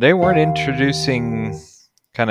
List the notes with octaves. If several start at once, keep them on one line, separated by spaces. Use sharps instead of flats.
D#2 F5